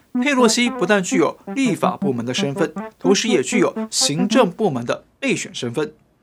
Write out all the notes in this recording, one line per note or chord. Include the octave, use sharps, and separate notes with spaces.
B3
A3
C4
B3
C4
G3
E3
F#3
G3
G3
G3
G3
A3
C4
B3
B3
A3
C4
B3
A3
B3